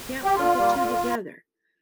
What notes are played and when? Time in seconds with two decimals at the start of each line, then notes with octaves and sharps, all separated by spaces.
0.25 G4
0.35 D3 F4
0.57 G3 A#3
0.80 D3